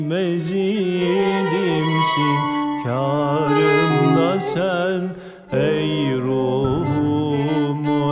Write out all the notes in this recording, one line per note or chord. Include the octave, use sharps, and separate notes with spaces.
A#4 B4
B5 C#6
G#4
C#3 F#4
G#3 G4 B4
G#2 B2 C4 E6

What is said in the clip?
mezidimsin Karımda sen. Ey ruhum